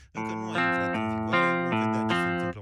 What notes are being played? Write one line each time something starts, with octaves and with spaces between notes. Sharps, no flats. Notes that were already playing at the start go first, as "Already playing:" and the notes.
A2
F3 C4
A2
F3 C4
A2
F3 C4